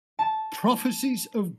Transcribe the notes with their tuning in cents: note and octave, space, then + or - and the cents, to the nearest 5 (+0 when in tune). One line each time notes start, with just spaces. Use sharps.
A5 -10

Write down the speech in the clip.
Prophecies of